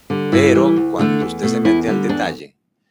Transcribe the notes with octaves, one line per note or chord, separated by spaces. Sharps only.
D3 G3
G2 E4
E3 G3
D2
D3 A3
E2
B2 A3
E2 E4
D3 G3
E2 D4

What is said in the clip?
pero cuando usted se mete al detalle